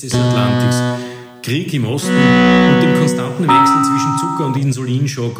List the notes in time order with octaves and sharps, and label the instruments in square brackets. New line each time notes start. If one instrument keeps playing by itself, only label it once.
[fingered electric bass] B2
[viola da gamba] F#3 B3
[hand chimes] C#4 A#5 D#6 E6 B6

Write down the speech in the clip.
des Atlantiks, Krieg im Osten und dem konstanten Wechsel zwischen Zucker- und Insulinschock